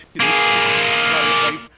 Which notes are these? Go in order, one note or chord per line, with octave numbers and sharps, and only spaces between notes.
A#3 G#4